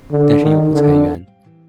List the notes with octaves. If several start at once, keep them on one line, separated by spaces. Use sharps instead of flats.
D3
D#3
D3